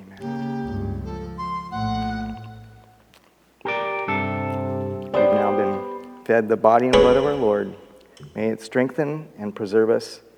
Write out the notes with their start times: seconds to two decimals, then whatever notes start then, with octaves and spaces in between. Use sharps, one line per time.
0.19 C#3 A#3 G4
0.63 C#2 G2
1.04 F3 A4
1.38 C6
1.71 A#1 A2 F#5
3.65 G4 A#4 D5
4.08 G2 C3 A4
5.14 B3 G4 C5 D5
6.93 C#4 G#4 B4